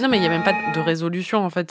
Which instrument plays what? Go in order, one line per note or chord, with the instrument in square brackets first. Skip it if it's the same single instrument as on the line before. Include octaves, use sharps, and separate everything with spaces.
[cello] D#3 A#4 [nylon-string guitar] A3 [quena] G#5